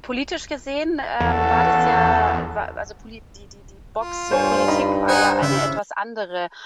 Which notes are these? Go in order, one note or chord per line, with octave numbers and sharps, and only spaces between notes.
E2 C#3 F#4 A4
F4
G2 C5 C#5 G#5
D#4 B5
D#4 C5 F#5 G#5
C#3 E4